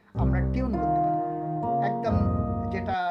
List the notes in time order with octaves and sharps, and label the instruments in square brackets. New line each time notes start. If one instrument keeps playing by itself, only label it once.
[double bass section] C2
[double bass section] D#3 [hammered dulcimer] F4
[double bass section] C#3 [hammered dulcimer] A#3
[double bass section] C2 F2 G#2 [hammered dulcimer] D#5
[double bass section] F#2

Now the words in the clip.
আমরা টিউন করতে পারি। একদম যেটা